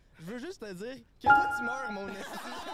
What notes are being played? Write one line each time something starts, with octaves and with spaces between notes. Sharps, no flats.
G#5 F6